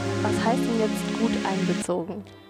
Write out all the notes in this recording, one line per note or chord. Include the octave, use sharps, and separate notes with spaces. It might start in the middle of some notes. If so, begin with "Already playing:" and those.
Already playing: G#2 G3 C#4 F4
F3 G#3 C#4